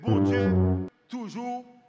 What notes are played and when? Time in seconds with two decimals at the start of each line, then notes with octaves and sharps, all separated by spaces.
0.07 A2
0.13 G2
0.45 F#2